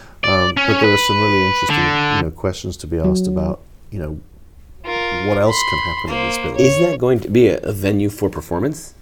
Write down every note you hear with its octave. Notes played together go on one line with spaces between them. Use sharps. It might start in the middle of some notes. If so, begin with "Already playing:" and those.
D5
C#4
B4
D3
F#3
F4 A#4
B5 C6
A#3 C5
C#5